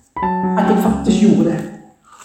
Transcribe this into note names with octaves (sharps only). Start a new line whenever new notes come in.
B5
F#3 A5
F#3
F#3 G5
C#2
F#3